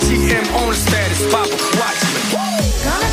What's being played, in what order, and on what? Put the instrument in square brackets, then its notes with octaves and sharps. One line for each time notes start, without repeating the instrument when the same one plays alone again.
[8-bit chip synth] F4
A#1
F#2
G#4
D6
G#6
G#3